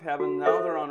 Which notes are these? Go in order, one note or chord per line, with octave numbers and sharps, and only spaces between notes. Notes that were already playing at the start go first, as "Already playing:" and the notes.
F#4
A4 C5 E5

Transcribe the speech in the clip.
heaven. Now they're on